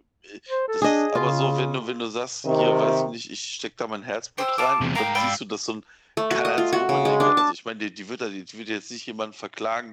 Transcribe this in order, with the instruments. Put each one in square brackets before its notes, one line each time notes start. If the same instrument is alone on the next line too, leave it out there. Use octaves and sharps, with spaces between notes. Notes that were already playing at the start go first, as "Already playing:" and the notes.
[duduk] C5
A4
[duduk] D4 [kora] G#4 D#5
[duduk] C#3 [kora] F4
[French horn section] C3 D#3
[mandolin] C5 E6 [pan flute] G5
[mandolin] F4 D6 [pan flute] A5
[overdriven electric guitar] E2 C3
[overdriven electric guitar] G#2 F5 [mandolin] A#4 G5 [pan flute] A#5
[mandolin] D5 G5 E6 [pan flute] B5
[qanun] A3
F#4
D#5
F4
F#4
C#3
G#3
D4
A5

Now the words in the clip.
äh, das ist aber so, wenn du, wenn du sagst, hier, weiß ich nicht, ich steck da mein Herzblut rein und dann siehst du, dass so ein Karl-Heinz Rummenigge, also ich meine, die, die wird da, die wird jetzt nicht jemanden verklagen,